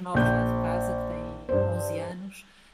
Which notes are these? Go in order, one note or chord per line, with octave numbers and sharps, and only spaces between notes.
A#1 G6
G2 C5